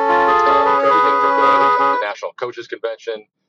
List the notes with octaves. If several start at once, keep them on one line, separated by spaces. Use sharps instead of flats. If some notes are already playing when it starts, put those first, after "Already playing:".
Already playing: C#4 A4
F4
G#4
C#4
G#4 B4
C#5
G#4
B4
C#4
C#4
G#4
G#4
C#4 G#4